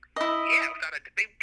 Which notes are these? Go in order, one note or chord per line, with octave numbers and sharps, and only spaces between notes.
E4 D#5